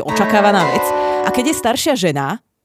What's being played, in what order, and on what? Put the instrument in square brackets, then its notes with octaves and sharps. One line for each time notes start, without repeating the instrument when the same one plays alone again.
[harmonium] A3 D#4 C#5 [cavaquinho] A#5 B5
[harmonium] D4 F#4 [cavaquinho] B4 C5 B5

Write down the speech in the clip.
očakávaná vec. A keď je staršia žena,